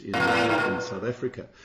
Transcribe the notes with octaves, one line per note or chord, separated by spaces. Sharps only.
A2
A#2
A2
G#2
A#2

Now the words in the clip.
in, in South Africa.